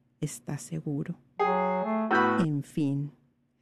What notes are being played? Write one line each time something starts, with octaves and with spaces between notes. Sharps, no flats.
F#3 G#4 G5 C7
A3
A2 B3 F#4 A#5 B5 E6 G6